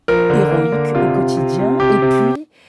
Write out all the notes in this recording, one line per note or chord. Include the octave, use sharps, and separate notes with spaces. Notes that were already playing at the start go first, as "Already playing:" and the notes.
F3 A#4
D3
A#3
D3
C3 F4
C3
C3
C3
C3 G4
C3